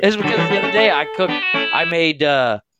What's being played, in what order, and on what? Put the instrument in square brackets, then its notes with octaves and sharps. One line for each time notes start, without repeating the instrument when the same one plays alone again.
[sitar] G3
[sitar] D3 F#3 [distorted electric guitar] A4
[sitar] E3 G3
G3 B3
A3 C#4
A3 C#4
[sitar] B3 D4 [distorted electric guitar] G4
[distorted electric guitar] F#4
[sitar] A3 C#4 [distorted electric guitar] E4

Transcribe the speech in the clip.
It's because the other day I cooked, I made uh,